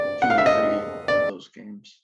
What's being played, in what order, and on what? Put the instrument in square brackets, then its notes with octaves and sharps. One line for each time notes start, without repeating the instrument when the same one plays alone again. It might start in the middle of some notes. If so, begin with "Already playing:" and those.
Already playing: [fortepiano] D5
F#5
F5
E5
D#5
D5